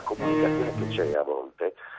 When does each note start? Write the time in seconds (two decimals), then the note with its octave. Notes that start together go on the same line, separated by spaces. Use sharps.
0.20 A#2 D#3
0.74 A2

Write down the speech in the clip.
comunicazione che c'è a volte,